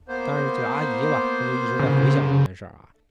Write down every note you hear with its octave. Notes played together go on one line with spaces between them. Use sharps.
A#3 B3 C5
C#3